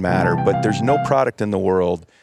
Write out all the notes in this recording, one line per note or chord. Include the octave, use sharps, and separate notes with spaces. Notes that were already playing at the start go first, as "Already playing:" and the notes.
C3 E3 G3 B3 G5
A5
G5
F5
G5
F5